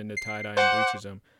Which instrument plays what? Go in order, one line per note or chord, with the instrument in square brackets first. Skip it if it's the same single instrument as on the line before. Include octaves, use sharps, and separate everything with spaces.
[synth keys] C7
[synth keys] C5 C6 D6 [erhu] F#5